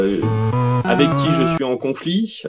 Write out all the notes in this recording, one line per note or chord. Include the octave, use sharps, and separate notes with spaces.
A2
B2
F#3
E3
C#3
E3